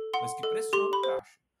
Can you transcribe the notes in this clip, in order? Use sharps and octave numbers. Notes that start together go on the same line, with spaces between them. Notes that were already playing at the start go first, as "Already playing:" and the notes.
Already playing: A4
F#5 C6
A4
G4 C6
B5
C5